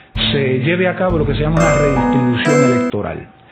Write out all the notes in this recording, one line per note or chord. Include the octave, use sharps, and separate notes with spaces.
A2 D3
F#1 A2
B1 C5 D5
G#3 B3 G#5 A#5
B3 E4 B4 C5